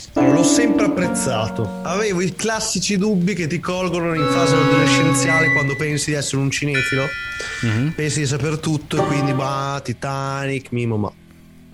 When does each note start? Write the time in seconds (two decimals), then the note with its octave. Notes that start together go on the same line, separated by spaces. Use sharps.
0.16 C#4 D4 E4 A4 F#5
1.00 F#3 A#3
4.16 C3 C#4 B4 C#5 E6
5.26 B6
6.74 F6 F#6 A6 B6 D7 D#7
8.97 D#3 F#3 G4 D5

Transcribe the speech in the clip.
allora, l'ho sempre apprezzato. Avevo i classici dubbi che ti colgono in fase adolescenziale quando pensi di essere un cinefilo. Mm-hmm. Pensi di sapere tutto e quindi, bah, Titanic, Mimo, ma.